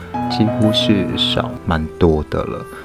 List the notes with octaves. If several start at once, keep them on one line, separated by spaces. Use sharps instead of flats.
B2 G#5
F#5
B2 D#5
D#5
B2
B2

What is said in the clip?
几乎是少蛮多的了，